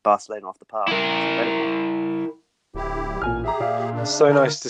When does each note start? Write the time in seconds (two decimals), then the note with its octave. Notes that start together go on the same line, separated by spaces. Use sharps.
0.88 E4 A#4
2.74 D1 E4 G4
3.22 A1 A#2 G#5 F6
3.44 G4 G#4 E5 A#5
3.60 A#2 D5 E5 F5
3.94 C#3 D4
4.29 D3 A#4